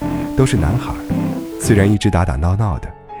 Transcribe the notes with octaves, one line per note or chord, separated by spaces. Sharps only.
F1 F2 E3 D4
C2 C3 F3
G2 E3 G3 B3 C4
D4
C4
E4
A4
F2 C3 E3 G4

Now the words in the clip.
都是男孩，虽然一直打打闹闹的，